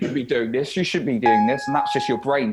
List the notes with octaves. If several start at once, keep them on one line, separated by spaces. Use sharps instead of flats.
G#5